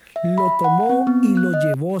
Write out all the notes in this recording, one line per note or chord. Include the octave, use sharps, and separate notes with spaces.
E5
B5
F#5
C4
B3
F#6
D#5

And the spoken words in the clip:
lo tomó y lo llevó